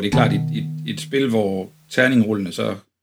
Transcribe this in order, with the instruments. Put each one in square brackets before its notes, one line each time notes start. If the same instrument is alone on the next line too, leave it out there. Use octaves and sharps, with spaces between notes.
[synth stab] B2 [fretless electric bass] D#3 B3